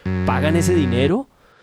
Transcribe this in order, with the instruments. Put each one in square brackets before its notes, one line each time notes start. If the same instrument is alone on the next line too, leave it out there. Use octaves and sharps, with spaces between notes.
[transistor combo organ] F#2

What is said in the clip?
pagan ese dinero